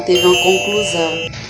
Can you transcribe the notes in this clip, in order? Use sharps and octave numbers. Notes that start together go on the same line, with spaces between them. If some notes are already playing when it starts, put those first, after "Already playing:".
Already playing: D5 F5
B4 F7 G7
F5 E7 F#7
D5
D5
B4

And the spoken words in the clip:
teve uma conclusão,